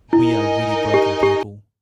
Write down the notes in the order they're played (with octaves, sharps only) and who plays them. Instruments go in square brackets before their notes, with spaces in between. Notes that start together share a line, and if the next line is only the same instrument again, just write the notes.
[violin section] D#4 A#4 D#5 G#5 [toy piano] E4
[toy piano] G4
G4